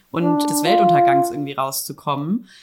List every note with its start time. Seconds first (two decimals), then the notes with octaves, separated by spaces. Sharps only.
0.22 D4
0.65 F4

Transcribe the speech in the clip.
und des Weltuntergangs irgendwie rauszukommen.